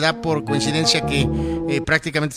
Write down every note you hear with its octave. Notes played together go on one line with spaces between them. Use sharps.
A#3
A2
A2 G#5
A#3
A#3
D2
E3
E3
E3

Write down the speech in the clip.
da por coincidencia que eh, prácticamente